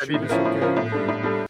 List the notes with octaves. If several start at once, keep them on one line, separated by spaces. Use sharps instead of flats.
A2
F3 C#4 E4 A#4
A2
F3 C#4 E4 A#4
A2
G3 D4 A4
A2
G3 D4 A4